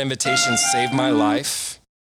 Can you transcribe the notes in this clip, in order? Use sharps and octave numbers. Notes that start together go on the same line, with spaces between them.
F5
G5
D4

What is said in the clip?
invitation save my life,